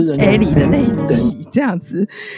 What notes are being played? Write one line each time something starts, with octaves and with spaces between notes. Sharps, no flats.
D2 C3 F#3
D#2
C2 F#2 A#2 D#3
A2 F#3 G#3 A#3
D#3 C#4
D#1 B2 A#3